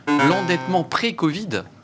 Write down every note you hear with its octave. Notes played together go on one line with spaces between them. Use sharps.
D3
C#3
C3